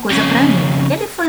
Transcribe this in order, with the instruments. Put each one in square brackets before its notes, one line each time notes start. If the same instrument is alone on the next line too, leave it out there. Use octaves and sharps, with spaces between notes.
[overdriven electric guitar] F2 C#3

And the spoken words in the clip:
coisa para mim. Ele foi